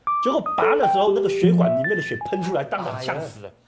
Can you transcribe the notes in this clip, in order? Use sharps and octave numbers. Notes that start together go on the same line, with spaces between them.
D6
D#6
A4
G5
G4
F3
E5
A6
G#5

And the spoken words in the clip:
结果拔的时候那个血管里面的血喷出来，当场呛死了。